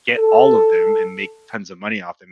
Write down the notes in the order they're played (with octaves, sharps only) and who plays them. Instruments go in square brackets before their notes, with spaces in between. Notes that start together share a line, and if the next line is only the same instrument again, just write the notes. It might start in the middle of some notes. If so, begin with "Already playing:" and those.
[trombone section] A4